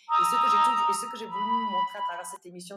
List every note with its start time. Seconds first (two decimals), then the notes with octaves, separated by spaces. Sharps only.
0.09 A#5 D#6 E6
1.30 B5